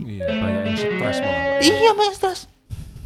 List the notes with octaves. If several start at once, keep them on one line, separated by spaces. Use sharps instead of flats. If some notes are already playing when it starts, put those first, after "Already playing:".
C#5
A3 C5
D5
A3
G#3
F#3
C4 D#5
D5
C#5
C#4 D5
C#5
C#5
C5
C#5